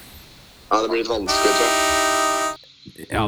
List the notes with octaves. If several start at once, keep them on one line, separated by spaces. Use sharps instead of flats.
D#4 E4 G4